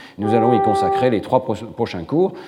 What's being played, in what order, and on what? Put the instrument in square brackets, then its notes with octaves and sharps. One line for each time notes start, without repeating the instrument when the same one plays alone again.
[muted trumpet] G4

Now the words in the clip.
Nous allons y consacrer les trois prochains cours,